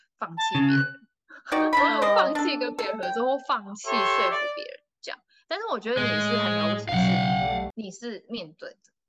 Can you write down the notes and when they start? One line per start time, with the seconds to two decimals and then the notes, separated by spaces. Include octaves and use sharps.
0.37 A5
0.55 C#3
0.69 F#6
1.52 D#4 F#4 D5 G5
1.73 D4 E4 B5
2.02 C5 D5 D#5
2.35 D4 A4
2.79 A4
3.03 G5
3.86 G4 A4 C#5 E5 C6
4.31 D5
5.97 A2 G#3
6.89 B1 C#3 F#3 F5 F#5
7.39 G3 A3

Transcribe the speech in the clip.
放弃别人，放弃跟别人合作，或放弃说服别人这样。但是我觉得你是很了不起，是你是面对的，